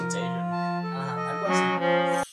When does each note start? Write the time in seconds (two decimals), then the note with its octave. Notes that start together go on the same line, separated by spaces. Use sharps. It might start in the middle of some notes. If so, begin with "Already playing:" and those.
Already playing: F3 A#4
0.20 F4
0.52 A5
0.84 A4
1.16 D#5
1.48 F#3 C#4
1.80 F3 C#4